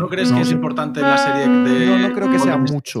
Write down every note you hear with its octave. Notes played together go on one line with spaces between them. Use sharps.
B3
C#4
B3
B3
C4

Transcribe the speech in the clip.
¿No crees no que es sé. importante en la serie de No, no creo que sea mucho.